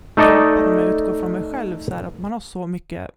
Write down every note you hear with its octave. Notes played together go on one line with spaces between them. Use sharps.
A3 D#4 A4 D5 D#5